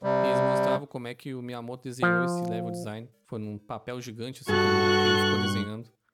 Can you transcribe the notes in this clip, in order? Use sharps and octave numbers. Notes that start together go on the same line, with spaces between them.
C3 G3
F3
G2 F#4 A4 C#6 F#6